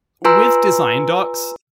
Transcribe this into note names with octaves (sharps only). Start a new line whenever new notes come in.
F4 B4 G#5 A#5 C6 E6